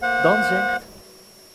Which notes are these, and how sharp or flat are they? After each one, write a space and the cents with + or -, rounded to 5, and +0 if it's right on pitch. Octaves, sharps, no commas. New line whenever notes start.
A#3 +0 C5 +0 F#5 -25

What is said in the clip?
dan zegt?